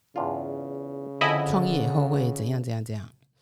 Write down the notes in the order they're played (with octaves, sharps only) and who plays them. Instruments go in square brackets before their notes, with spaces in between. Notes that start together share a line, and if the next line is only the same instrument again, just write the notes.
[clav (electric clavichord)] E2 D4 F4 [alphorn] C#3
[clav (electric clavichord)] F2 G#4 [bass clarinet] D3 [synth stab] E4 D#5 B5